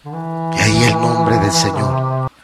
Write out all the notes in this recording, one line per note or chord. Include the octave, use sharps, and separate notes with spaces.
D3
E3
C3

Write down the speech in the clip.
Y ahí el nombre del Señor